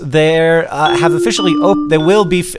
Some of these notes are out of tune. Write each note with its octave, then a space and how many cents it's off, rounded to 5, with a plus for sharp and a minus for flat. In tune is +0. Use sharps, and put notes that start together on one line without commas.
F4 -5
D4 +15
F#4 -40